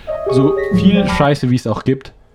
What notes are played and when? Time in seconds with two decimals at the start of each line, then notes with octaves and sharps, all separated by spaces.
0.07 C#5 D#5 E5
0.26 G4 G#4 C#6 D#6
0.56 C#5 A#6 B6
0.71 C#2 A2 F3 F#3 G#3
0.95 C5 D5 G5
1.08 A5 B5 D6 F6 A#6